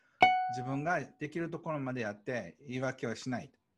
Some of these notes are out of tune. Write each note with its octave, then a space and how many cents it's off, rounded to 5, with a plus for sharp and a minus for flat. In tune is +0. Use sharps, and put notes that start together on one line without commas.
F#5 +5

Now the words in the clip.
自分ができるところまでやって言い訳をしない。